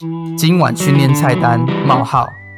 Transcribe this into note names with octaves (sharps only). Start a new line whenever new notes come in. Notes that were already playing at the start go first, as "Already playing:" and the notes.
Already playing: E3
F#3
E3
D3
F#3
E3
E3 G3
C#4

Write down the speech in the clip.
“今晚训练菜单冒号